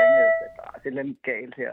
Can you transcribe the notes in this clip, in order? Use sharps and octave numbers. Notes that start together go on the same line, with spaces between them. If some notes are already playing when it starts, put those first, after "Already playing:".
Already playing: E5